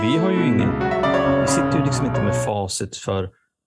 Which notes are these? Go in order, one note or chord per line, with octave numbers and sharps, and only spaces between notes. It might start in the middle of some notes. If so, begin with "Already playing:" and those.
Already playing: E4
A3
B2
C#2
F#3 F#4
E5
C#3 D5
C#5
F#1
C#3
B1
B1
B1 C#5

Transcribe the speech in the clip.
Vi har ju ingen, vi sitter ju liksom inte med facit för